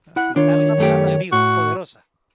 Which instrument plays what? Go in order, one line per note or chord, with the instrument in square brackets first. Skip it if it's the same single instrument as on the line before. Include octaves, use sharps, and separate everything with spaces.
[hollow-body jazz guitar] E4 F#5 [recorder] F#6
[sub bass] D#3 [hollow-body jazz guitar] D4 F4 [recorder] C#5
[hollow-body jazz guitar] F#2 A3 G4
[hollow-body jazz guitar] A2 [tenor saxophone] F#4